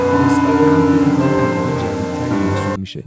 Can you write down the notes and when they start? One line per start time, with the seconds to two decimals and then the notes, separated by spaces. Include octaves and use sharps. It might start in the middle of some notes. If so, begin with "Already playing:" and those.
Already playing: F#2 B2 B4
0.11 D3
0.29 D3
0.48 D3 A#4
0.67 F#2
0.84 D3
1.02 F2
1.20 C3 C5
1.39 F2 C5
1.58 D#3
1.76 F2
1.94 F2
2.13 D3
2.31 G2
2.48 D3
2.55 C5